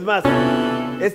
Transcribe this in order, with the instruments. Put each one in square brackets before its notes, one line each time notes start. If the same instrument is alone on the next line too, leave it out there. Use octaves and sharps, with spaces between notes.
[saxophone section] D#2 E3 A4 [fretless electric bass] C3 [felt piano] B3 D4 F4 [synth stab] C#4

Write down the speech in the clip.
más, es